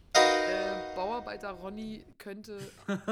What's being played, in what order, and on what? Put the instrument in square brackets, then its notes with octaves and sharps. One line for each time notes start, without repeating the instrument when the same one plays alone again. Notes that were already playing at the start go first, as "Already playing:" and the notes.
[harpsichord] D#4 F#4 A#4 B4 D#5 F5